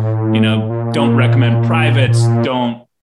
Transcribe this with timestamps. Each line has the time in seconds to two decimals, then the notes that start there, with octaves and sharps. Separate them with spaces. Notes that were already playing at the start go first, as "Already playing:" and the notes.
Already playing: A2
0.70 A#2
2.08 A#2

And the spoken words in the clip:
you know, don't recommend privates. Don't,